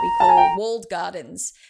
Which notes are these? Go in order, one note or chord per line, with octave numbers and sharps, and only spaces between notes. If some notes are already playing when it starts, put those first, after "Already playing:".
Already playing: A#5
A5
G#5
G5